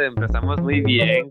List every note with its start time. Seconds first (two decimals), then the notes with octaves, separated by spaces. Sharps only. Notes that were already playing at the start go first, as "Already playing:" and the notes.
0.17 A2
0.29 A#1
0.43 F#2
0.58 F3
0.72 G#2
0.85 A2
1.02 E3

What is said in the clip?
empezamos muy bien